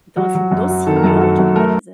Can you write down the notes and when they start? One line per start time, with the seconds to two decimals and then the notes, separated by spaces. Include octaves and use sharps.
0.17 F#3 F#4
0.35 F#3
0.51 F#2
0.69 F#3
0.87 D#3 A4
0.96 A#4
1.04 F#2 A4
1.16 F#4
1.21 F#3 A4
1.39 F#2
1.56 A3 A#4